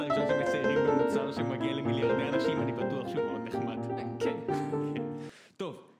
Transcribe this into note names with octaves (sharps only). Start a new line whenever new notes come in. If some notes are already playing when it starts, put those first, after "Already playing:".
Already playing: D4
E5
A3 D5
C5
F4
C5
A3 C5
A#4
D4 A4
A#4
A3
A#2
E4
A#2
A#4
A3 C5
E4 C5
A#4
A#2
G3 C5
F4
A#4
F4
A#2 G4
A#2
G4
A#2
A#4
A#3 A4
D3 G4
D3 A4
A#3